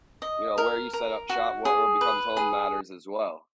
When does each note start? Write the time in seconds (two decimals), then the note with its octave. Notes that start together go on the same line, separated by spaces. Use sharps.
0.22 D#5
0.58 A#4
0.93 A#4
1.29 F#4
1.65 G#4
2.01 B4
2.37 G#4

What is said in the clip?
you know, where you set up shop, what or becomes home matters as well.